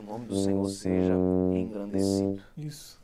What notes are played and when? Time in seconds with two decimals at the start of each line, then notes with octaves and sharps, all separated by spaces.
0.31 G2
0.85 F#2
1.93 G2